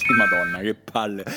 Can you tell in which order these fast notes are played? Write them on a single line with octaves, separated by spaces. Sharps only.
D#7 C#7 E6 G6